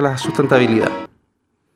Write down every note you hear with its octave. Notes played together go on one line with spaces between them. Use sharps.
A#6
A2 A#5
G2
B3 D4 E4 G4 G#4 F5
G#2 G3 B3
C#4 E4 A#4 A#5